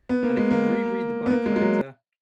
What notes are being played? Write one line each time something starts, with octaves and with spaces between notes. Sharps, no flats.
B3
A#3
G#3
A#3
B3
A#3
G#3
G#3
F#3